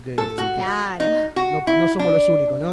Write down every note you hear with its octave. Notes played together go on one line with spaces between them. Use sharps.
A4
F#4
D#4
F#4
E4
D4